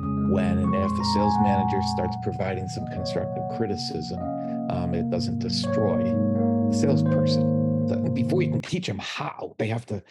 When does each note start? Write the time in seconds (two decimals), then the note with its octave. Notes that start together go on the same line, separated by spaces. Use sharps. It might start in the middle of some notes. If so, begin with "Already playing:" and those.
Already playing: F2 C#3 G#3 C#4 D#6
0.17 G#3
0.41 F2
0.64 C4 C#6
0.82 C6
0.88 A#2
1.00 A#5
1.12 G#3
1.18 G#5
1.35 A#2 F#5
1.60 C4
1.83 A#2
2.07 F#3
2.31 C3
2.54 D#3
2.78 A#3 D#5
2.97 C#5
3.02 F#3
3.27 C3
3.32 F#5
3.50 A#3
3.74 C3
3.97 F3
4.17 D#5
4.21 C#4 F5
4.44 A#3
4.68 C3
4.92 A#3
5.15 G#2
5.40 F#3
5.64 G#2 C#5
5.87 A#3
6.12 G#2
6.35 A#3
6.59 G#2
6.82 D#3
7.06 G#2 C5
7.30 A#3
7.54 G#2
7.78 A#3
8.02 C3
8.25 D#3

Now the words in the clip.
when and if a sales manager starts providing some constructive criticism, um, it doesn't destroy the salesperson. So before you can teach them how, they have to